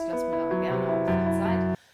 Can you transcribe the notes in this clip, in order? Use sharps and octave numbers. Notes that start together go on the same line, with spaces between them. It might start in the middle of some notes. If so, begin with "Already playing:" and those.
Already playing: E4
B3
E4
F#3
C3
E4
F#2
E4
F#2